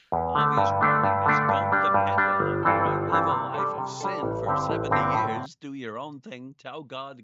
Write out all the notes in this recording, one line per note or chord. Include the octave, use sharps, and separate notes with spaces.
E2
D3 A3
G2
D3 A3 D4
G2
D3 A3 D4
G2
G3 D4
G2
G3 D4
G1
G2 E3 C4 A4
G1
G2 E3 C4 A4
C3
G3 D4 A4
C3
G3 D4 A4
A1
G2 D3 C4 G4
A1
G2 D3 C4 G4
A2